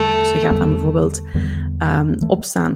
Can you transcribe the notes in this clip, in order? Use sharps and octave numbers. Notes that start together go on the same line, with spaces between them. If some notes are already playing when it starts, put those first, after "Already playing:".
Already playing: E2 D3 G3 A3
E2 D3 G3 B3
E2 D3 G3 B3
E3 A3